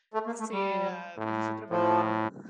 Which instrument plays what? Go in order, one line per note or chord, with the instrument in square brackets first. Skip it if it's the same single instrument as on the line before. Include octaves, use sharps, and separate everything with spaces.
[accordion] A3
A#3
A3
G3
[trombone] A2
[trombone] A2 [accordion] F3